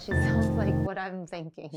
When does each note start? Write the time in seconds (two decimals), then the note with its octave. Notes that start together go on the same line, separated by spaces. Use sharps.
0.11 F1 F2 D#3 A6
0.68 D#3